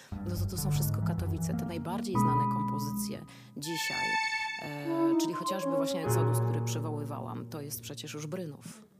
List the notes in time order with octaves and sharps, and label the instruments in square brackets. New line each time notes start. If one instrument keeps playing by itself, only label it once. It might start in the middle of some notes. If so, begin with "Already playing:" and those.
[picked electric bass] G2
F#1
D3
G#2
E3
F#2
E3
A#3
[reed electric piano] C2 B2 G#3 C#4 B5 D#6
[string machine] A5 C#7
[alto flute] E4
D#4
C6
C#5
C#4
[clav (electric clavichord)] A#2 F#3 G#4 G#5